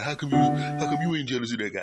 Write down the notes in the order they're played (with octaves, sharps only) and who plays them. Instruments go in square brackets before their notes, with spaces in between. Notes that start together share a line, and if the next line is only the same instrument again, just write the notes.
[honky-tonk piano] D3